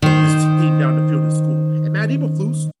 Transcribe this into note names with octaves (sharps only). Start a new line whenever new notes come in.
D#3 C5